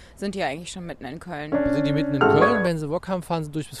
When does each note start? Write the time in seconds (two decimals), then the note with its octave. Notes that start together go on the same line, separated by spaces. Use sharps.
1.52 C#4 D4
2.21 A1 G#2 G#3 F#4 A4 F6
2.40 B4 D5 C#6 D#6 G#6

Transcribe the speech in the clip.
sind die eigentlich schon mitten in Köln. Da sind die mitten in Köln und wenn sie Bock haben, fahren sie durch bis